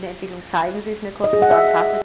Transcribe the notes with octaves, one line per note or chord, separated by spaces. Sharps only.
D#5
G#4
F#5
E5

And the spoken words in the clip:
der Entwicklung, zeigen sie es mir kurz und sagen, passt es